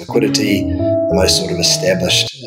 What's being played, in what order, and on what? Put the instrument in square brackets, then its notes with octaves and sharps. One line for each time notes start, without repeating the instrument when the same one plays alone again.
[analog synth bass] B2
[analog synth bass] C#3 [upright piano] C#4
[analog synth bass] A#2
[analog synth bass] B2 [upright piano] D#4
[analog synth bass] E2
F#2
[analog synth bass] G#2 [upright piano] E4
[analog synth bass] E2 [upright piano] G#4
[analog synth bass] D#3
F#3
E3
D#3
B2
A#2